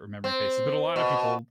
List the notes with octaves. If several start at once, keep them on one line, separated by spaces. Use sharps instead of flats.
C4
B2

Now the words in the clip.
remembering faces, but a lot of people